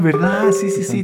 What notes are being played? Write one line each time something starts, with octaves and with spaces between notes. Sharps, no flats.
G#4
C5
C#5
G4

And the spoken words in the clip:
verdad, sí, sí, sí,